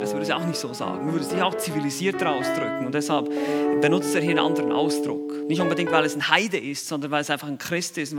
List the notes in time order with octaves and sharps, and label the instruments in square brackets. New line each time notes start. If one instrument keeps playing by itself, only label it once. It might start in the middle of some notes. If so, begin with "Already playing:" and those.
Already playing: [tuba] G#2
[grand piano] E4
D4
A3
G#3
[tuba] F#2 [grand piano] F#3
[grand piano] G#3
F#3
G#3
A3
G#3
A3
G#3
[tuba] C#3
[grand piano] F#4
F#4
E4
[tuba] D3
[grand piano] C#4
[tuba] D3 [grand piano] D4
[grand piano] F#4
G#4
[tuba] D3 [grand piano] A4
[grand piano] B4
[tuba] D3
[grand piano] C#5
B4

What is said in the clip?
Das würde ich auch nicht so sagen. Du würdest dich auch zivilisierter ausdrücken. Und deshalb benutzt er hier einen anderen Ausdruck. Nicht unbedingt, weil es ein Heide ist, sondern weil es einfach ein Christ ist und